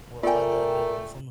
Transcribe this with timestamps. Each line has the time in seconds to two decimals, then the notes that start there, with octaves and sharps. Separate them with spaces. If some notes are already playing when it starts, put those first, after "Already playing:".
0.23 A3 F4 A#4 D5 G5 G#5